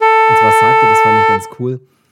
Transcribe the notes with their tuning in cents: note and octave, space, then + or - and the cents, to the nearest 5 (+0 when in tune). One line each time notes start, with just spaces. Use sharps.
A4 +15